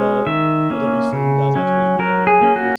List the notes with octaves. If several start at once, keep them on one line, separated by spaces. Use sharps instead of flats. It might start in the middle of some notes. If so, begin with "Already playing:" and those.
Already playing: G#3 C#4
D#3 E5
A#3 C#4
C#3
F#3 C#4
F#3 A#4
G#4
A#3 C#4
F#4